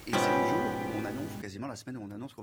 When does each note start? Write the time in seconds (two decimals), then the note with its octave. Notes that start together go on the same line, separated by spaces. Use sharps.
0.13 G#2 B2 F3 B3 C#4 E4 G4